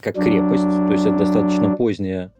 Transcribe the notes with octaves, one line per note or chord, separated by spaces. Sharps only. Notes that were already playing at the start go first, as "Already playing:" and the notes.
F#3 D4